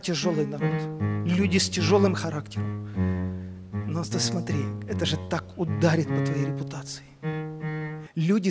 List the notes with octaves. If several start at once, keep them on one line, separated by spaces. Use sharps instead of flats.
G#3
D#3
G#2
F#2
G#2
G#2
F#2
G#2
A#2
G#2
F#2
G#2
C#3
D#3
D#3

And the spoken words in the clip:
тяжелый народ, люди с тяжелым характером, но ты смотри, это же так ударит по твоей репутации. Люди